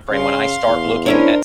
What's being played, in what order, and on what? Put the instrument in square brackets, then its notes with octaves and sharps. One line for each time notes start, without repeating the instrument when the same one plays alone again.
[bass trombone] C#3 [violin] F5 C6
[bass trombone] E2
[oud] C#4 E4 C#5 [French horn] D4 [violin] A#4 C5